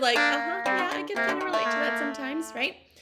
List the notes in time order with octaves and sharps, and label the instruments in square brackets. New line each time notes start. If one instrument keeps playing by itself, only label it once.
[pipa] A#3 [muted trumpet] D4
[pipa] G3 [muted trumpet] C4
[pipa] D#3
D3
[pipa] C3 [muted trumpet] A#3
[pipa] D3
D#3
A3
[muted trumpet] A#3